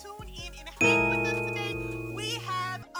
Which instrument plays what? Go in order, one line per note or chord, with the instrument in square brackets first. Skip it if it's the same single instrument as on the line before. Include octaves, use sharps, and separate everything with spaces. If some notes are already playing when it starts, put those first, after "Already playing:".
[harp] A#2 G#3 [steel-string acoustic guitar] E4 A4 A#4 [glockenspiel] D#7